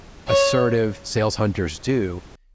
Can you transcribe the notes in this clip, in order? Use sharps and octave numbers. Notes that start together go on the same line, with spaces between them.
C#5